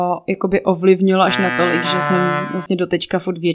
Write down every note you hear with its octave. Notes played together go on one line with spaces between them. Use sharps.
B2
D3